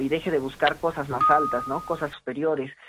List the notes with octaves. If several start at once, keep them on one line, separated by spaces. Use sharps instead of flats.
D#6